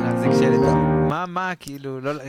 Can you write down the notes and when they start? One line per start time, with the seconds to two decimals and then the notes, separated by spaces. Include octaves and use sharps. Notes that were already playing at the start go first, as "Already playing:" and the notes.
Already playing: A#2 F3 C4
0.25 C3 D#3 G3 A#3
0.62 D#2 D#3 G3 A#3 D4